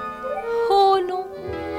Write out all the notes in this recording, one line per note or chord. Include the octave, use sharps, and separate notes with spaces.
C5
D5
G5
A#4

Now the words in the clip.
Oh non,